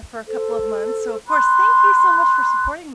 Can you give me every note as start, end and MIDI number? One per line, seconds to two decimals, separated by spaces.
0.28 1.17 69
0.28 1.17 72
1.27 2.68 83
1.27 2.68 84
1.27 2.68 90